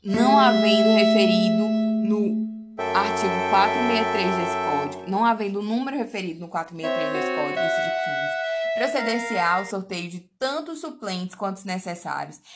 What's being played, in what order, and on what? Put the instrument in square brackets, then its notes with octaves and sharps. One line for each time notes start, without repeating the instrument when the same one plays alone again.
[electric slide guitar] A3 G4 G#4 [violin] E5
[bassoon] F#2 [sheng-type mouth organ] A4 E5 G5
[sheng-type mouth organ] C4 C#5 [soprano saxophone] E5
[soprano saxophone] F#4
[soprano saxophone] E5 [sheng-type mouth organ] F#5
[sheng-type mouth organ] A#4 F5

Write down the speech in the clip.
Não havendo referido no artigo 463 desse código, não havendo o número referido no 463 desse código, ou seja, 15, proceder-se-á ao sorteio de tantos suplentes quantos necessários